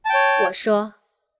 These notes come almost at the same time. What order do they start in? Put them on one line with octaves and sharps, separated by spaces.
A5 G5 C#5